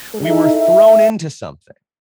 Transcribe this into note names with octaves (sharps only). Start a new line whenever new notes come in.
D#4 E4 G#4 A4 E5
E5